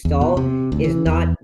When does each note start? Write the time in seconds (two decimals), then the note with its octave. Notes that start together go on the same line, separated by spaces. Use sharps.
0.05 E2
0.21 B2
0.37 C3
0.72 D2
0.84 E3
1.06 E2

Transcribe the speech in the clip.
stall is not